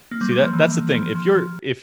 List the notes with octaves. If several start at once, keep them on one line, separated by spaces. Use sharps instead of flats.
A#3
G3
G3
F3
E3
F3
F3
F3